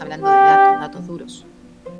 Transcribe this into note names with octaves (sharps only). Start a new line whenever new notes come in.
G4